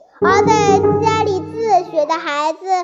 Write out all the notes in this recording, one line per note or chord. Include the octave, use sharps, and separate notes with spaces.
G2 G#4
A#4
G#4
D#3
G2 G#4
A#4
G#4
D#3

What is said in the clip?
而在家里自学的孩子